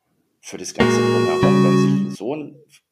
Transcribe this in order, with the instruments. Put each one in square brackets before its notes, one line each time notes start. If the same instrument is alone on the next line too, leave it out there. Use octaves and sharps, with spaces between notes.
[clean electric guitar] A#2 G#3 A#3 [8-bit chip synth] F#4
[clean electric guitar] C#3 [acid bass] G3